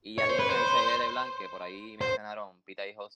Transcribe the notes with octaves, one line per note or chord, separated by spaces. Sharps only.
C#5
C5
B4
C5
C5